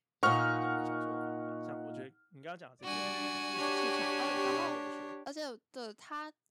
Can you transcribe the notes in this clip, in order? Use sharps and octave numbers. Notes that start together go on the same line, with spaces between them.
A#2 D#4 F#5 C#6 F6
G3 D4 F#4 D5 G#5
D4 G4 C#5